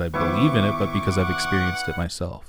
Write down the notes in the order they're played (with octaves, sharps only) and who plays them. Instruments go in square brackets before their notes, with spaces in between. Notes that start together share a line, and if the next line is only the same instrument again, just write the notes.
[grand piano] D#2 B3 C5 [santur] E4 B4 [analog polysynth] C#6 D6
[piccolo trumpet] F#5